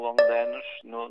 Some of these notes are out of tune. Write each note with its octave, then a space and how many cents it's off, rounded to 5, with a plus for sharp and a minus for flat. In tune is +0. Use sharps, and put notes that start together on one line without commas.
D5 -5